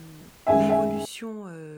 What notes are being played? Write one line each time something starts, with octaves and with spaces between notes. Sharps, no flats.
F#2 D#3 G#3 E5 G#5
E5 G#5